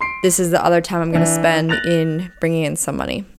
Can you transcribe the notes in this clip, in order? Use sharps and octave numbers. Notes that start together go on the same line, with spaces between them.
C6 C7 D7
E3 D4
F#6 A6 A#6 F7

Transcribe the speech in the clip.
this is the other time I'm going to spend in bringing in some money.